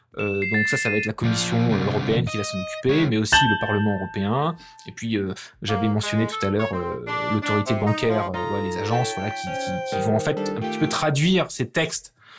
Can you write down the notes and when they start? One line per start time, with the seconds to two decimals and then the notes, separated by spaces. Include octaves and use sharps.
0.19 E7
0.42 C7
0.54 A6
0.85 D#7
1.24 F3 D5
1.70 C2 D3
2.27 D#5
2.89 G#3 C#5
3.32 A5 G6 A6 E7 F#7 G7
5.68 A#3
6.04 G#3
6.32 A4
6.59 C#5
6.73 C4
7.07 D4
7.43 D4
7.67 C3
7.87 D#4
8.09 F3
8.34 D#4 F4 A4 A#5
8.91 C#5 G5 A5 B6
9.47 C#4 C5
9.92 D#3 G3
10.36 G3 D4 A4
10.61 A3 F4 G4 G5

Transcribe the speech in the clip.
euh, donc ça, ça va être la Commission européenne qui va s'en occuper, mais aussi le Parlement européen. Et puis euh, j'avais mentionné tout à l'heure euh, l'autorité bancaire, ouais, les agences, voilà, qui, qui, qui, vont en fait un petit peu traduire ces textes